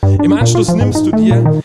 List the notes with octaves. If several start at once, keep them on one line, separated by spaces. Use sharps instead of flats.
G2
D4
A#2
F4
F3
G#2
D#4
A3
A#2
D#3